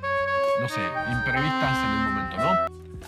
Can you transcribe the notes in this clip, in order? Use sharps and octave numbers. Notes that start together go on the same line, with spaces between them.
C#5
C#5
D#4
G5
C4
E5